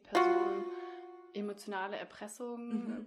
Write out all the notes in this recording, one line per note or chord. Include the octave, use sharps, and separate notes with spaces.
F4 F#4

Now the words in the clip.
Person emotionale Erpressung mhm.